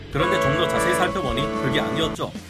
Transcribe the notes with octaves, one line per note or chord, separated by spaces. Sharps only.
E3 A3 C#4 E4 C#5
D5
C#5
A2 E3 A3 D4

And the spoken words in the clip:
그런데 좀 더 자세히 살펴보니 그게 아니었죠.